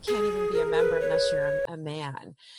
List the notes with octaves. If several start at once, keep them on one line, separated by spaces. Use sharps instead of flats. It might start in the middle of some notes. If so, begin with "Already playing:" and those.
G#4
A#4
B4
C#5